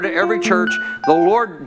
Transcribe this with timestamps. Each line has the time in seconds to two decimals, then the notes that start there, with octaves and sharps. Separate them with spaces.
0.04 E4
0.22 F4
0.45 A3
0.67 F#6
1.04 G5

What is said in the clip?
to every church, the Lord